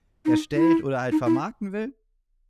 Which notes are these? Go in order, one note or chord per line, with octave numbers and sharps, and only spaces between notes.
D#4
E4
D#4
E4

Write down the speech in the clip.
erstellt oder halt vermarkten will.